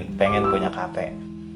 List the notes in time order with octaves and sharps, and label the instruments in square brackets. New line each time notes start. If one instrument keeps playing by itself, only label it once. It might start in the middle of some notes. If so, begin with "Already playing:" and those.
[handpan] G3
[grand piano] D6
[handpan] D4 G4 B4
[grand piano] E6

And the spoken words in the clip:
pengen punya kafe